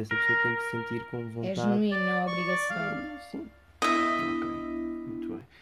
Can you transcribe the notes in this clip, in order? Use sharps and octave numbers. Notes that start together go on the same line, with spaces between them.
A#4
D5
C#6
D5
F5
B3 D4 E4 D#5 E5